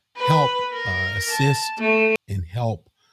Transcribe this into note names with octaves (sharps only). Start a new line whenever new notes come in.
B4
A#4
A5
A3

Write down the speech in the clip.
help uh, assist and help